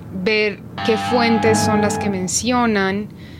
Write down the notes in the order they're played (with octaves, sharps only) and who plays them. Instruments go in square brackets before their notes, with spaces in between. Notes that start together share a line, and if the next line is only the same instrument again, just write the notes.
[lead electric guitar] G2
[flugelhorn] G#5
[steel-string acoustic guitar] D#2 G#2 A3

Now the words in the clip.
ver qué fuentes son las que mencionan,